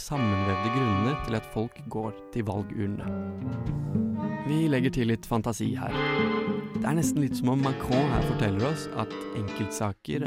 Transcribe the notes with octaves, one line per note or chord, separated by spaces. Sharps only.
F#4 G#4 D5
G#3
F#2 G3
F2 A#2
G2
D#4
D3 C4 D4 G#4 C6
A2 C#3 F#3
G2 E3 F3 A3 C#4 D4
A#3
D#4 A4 A#4
G2 B5
A3 B4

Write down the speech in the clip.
sammenvevde grunnene til at folk går til valgurnene. Vi legger til litt fantasi her. Det er nesten litt som om Macron her forteller oss at enkeltsaker